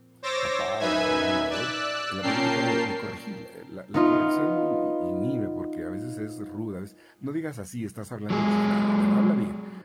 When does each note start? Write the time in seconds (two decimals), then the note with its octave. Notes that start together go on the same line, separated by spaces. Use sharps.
0.23 C5 C#5 D6 E6 A6 A#6
0.80 F#2 D#4 B4 E5 G#5 G#6
1.50 D5 E6 F#6
2.22 A#2 C#4 A#4 G5 A5 C7
3.94 B3 D#4 F4
8.30 F#3 G#3 G#4